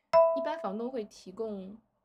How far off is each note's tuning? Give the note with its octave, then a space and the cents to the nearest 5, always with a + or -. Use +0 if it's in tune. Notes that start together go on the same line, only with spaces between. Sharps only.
E5 +0 B5 +10